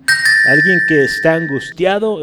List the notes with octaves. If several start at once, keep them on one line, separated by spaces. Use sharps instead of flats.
G6 A#6
A6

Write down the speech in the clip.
Alguien que está angustiado